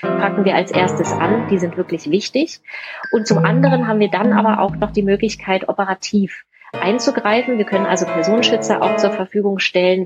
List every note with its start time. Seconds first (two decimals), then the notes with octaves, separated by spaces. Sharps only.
0.03 F3 G3 C4 F4 E5
0.73 G#2 D3 D#3 D#4
1.04 G#1 G4 F5 A5 A#5
1.23 A1 D#3 B3 D#4 E4
3.03 G6
3.31 E3
3.67 G#5
4.24 G#3
4.68 G#1
6.74 A#3 D4 D#5
7.28 F#4 F5
7.72 F3 E4 B4
8.07 C#4 E4 B4 C5
8.38 A2 D3
8.82 G#3 A3 G#4 D#5